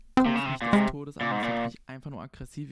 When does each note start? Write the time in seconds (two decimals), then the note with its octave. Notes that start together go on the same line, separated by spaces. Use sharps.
0.17 C4
0.25 C3 A#3
0.36 C#3
0.45 C3
0.62 A#2
0.73 C3 G#3
1.21 A#2
1.31 G#2
1.43 A#2